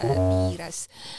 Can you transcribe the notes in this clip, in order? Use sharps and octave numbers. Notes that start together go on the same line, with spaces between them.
A#2
C#3
F#2